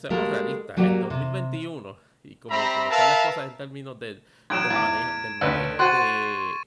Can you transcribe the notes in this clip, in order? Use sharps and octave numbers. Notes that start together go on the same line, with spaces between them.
G3 G#3 A#3 F#4 A4 A#4
F#3 A#3 F#4 G4 D5
C3
G3 C4 E5 A#5 B5
A#4 B4 E5 F5 A5 A#5
A1 F#3 G#6 D7 E7
E2 D6
D2 C#4 B4
F#4 C5 F#5 C6 C#6 A6 D#7